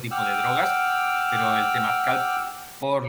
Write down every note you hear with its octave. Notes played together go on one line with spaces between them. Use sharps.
F#5 G5 D6 E6 F6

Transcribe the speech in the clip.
tipo de drogas, pero el temazcal, por,